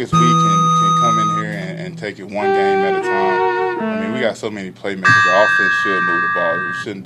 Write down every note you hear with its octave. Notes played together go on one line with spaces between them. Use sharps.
E3 D#6
G4
F#4 A#4
A3
D6 G6 G#6 A#6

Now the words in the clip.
as we can, can come in here and, and take it one game at a time, I mean, we got so many playmakers. The offense should move the ball. We shouldn't